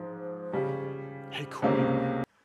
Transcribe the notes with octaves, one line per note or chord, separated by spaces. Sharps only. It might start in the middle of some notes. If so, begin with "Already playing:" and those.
Already playing: G#2 F3 G#3
C#3 G3 C#4
C#2 C3 G3 A#3 C#4